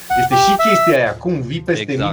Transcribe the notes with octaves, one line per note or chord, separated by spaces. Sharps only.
F#5
G4
E5